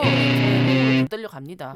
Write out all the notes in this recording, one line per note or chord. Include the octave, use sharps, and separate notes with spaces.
B2 C#4
C3 C4